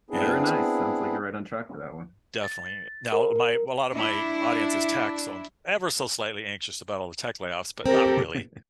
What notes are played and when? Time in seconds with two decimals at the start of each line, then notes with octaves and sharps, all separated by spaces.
0.10 B3 C4 D4 E4 G#4
2.44 A6
2.66 A6
3.12 A#4
3.36 A#4
3.95 D4 E4
7.86 C4 G4 A4 A#4